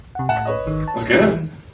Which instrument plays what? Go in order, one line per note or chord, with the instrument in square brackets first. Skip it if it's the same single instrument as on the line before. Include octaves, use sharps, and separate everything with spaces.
[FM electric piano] C3 F#5
[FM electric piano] A2 [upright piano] F#5 A5 E7
[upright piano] B4 C#5 D#5
[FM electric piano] G#1 D#3
A5
[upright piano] G#2 C3 E3 [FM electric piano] F4 D#5